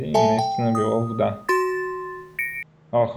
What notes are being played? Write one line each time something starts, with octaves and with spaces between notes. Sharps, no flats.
A4 E5 G#5 A5
G5
D#6
F#4 C6 A6
A#6 C#7 D7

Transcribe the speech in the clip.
и наистина било вода. Ох,